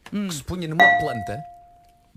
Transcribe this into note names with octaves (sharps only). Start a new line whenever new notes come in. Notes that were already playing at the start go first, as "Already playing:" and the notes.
F5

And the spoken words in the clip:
Hum. que se punha numa planta